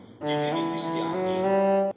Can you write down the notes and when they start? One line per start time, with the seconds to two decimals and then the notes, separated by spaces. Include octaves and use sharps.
0.23 D3
0.53 E3
0.82 E3
1.13 F#3
1.44 G3